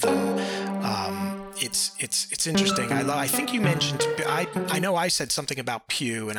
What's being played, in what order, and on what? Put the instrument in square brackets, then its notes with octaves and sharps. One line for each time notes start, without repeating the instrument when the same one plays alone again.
[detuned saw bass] G3 [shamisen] A#3 C#4
[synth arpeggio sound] G3
E6
C#3
B3
D3
A#4
A4
F#3